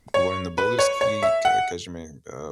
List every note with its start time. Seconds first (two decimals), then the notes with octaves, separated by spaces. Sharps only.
0.14 C#5
0.58 B4
0.79 C#5
1.01 C#5
1.23 E5
1.45 F#5